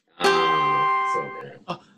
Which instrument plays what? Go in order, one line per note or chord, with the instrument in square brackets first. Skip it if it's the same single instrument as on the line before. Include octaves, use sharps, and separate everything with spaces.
[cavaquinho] G4 G5 [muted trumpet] C6